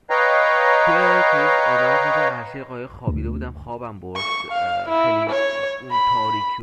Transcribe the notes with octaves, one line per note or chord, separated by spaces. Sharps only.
B4 C#5 D#5 F5 G5 A#5
D2
C#6
F5
E4
C#5
B5